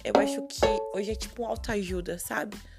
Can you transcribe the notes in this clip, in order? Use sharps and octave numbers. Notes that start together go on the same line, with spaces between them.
C#4
A4 C#5